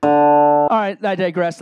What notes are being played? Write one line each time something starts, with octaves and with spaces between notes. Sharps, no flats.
D3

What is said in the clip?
All right, I digress.